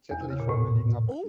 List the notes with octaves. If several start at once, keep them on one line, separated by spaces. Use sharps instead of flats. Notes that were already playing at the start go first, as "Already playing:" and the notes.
E2
C3
C#3
A#2
A2